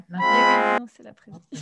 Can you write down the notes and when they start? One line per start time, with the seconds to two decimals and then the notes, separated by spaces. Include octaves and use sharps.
0.20 G#3 C4 F4 B5